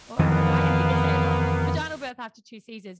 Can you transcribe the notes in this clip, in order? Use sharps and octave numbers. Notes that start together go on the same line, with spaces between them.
F2 D#3 E3 A#3 B3